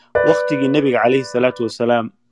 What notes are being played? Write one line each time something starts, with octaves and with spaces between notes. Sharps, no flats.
B4 D5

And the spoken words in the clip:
waktigii nebiga calayhi salaatu wasalaam